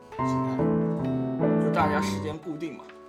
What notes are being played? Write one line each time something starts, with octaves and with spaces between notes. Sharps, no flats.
C3 A#5 C6
E3 A3 D4
C3
E3 A3 D4
G2 A#5 C6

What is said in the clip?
形态。就大家时间固定嘛，